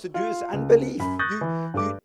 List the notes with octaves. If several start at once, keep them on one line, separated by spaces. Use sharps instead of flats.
F4 F5
C#2
F#2 B5
C#6 D#6 F#6 G6 A6 A#6
E3
G2 A3 D6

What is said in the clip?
to do is unbelief. You, you,